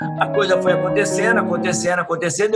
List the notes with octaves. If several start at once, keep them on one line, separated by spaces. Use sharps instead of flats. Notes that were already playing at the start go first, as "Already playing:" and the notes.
D#3 G#5
E5
C#4
C#5
F#3
D#5
D#3 C#5
D#4
F#3
A2
A2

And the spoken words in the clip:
a coisa foi acontecendo, acontecendo, acontecendo.